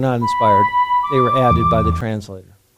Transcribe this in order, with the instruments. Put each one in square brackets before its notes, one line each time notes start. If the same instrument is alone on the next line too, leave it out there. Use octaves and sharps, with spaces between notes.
[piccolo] B5
D6
[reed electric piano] E2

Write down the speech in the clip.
not inspired, they were added by the translator.